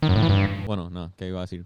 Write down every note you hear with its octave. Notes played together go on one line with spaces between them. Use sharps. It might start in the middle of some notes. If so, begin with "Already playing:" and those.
D#3
F#2
A2
E3
G2